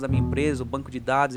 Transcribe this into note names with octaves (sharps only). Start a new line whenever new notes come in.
E1 B2